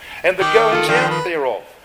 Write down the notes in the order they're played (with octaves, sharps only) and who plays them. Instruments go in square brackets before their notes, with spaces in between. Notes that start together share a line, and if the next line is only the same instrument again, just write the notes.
[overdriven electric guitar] D#3 [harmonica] G5 D6
[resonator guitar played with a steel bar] F4 A4
[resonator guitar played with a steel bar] F3 [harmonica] D4 G5
[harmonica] B4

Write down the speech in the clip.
and the goings out thereof,